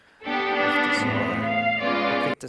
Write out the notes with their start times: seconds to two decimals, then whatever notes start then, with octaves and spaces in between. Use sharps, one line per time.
0.24 B3 D4 G4 A4
0.53 B3 D4
1.00 E2 A2 B3 C4
1.43 F5
1.80 G#3 B3 C#4 F4 D5